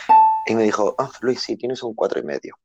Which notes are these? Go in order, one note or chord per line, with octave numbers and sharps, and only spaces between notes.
A5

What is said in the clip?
Y me dijo, ah, Luis, sí, tienes un cuatro y medio.